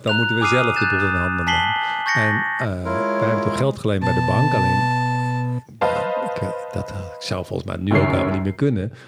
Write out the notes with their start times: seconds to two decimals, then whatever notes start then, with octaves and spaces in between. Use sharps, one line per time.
0.08 A#5 F#6 F7
0.41 G#5 D6 D#6 F6 C7 D#7
0.76 F#6 G6 A6 E7
1.01 D#6
1.47 G#5 A5 B6 C7 F#7 G7
2.06 C#6 G6 A6 A#6 C#7
2.85 G#3 E4 F4 A#4 C#5
4.02 B2 A5
5.81 B4 C5 D#5 F5 A5
7.91 C#2 F#2 D#3 C#5 C7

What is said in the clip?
Dan moeten we zelf de boel in handen nemen. En eh, wij hebben toen geld geleend bij de bank. Alleen, eh, ja, ik weet, dat zou volgens mij nu ook helemaal niet meer kunnen.